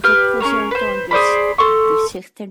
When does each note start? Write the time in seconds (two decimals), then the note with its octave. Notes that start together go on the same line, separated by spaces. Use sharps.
0.04 G4 B4 F6
0.40 C#4 G#4 A#4 C#5
0.71 B4 C5
1.11 G#4 C5 D5 B5
1.58 A4 C6 C#6